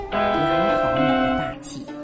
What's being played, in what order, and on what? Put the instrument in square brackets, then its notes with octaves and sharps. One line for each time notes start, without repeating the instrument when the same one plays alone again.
[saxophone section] B2 G#3 [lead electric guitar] B4 F#5 [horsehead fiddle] E5 [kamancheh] G5
[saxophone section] F4 C5
[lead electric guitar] C4 [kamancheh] F#5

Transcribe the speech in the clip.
养好你的大气，